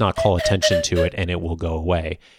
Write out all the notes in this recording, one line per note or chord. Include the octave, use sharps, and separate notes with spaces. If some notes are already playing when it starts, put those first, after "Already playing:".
E5
E5
D#5
D#5
D5
C#5